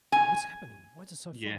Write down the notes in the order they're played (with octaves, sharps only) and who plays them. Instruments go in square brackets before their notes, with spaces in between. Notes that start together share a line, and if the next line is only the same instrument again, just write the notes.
[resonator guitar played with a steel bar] G#5